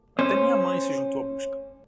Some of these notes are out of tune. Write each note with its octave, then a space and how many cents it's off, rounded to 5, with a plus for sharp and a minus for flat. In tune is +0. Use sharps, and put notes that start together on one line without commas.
C#4 -20 C5 +0